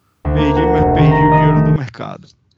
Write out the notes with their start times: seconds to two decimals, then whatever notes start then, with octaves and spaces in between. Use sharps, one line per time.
0.25 D2
0.38 A#3
0.56 F#4
0.77 F1
0.98 D#3
1.11 A#5
1.32 D#5
1.54 A3